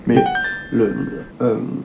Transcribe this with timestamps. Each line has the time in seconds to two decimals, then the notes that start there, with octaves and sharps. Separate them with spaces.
0.17 G5
0.26 F#5
0.35 G6
0.44 A6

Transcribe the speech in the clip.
Mais le, euh,